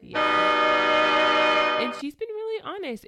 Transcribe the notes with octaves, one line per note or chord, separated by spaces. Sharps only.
B2 G3 D#4 D#5